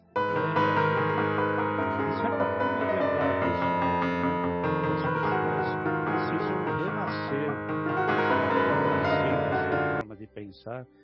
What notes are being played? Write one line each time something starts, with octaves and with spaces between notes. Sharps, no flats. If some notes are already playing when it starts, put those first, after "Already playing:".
G#2 B4
D#3
G#2 B4
D#3 A#4
D#3 G#4
G#4
G#2 A#4
G#2 B4
G#2 A#4
F#2 A#4
F#2 G#4
G#4
F#2 A#4
D5
F#2 B4
F#2 B4
F#2
D#5
F#2 D5
F#2
F2
F2
F2
F2
F2
F2
D#3
D#3
D#3 B4
A#4
G#2 G#4
F#4
D#3
F#4
D#3
D#3 F4
G#2 G#4
F#4
D#3
G#4
D#3
D#3 A#4
G#2
G#2
G#2
G#2
D#3
D#3 F4
F#4
G#2 G#4
A#4
F#2 B4
F#2 A#4
B4
D3
B4
F#2
F5
D3 D#5
D3 F5
D3 F#4
D3 F4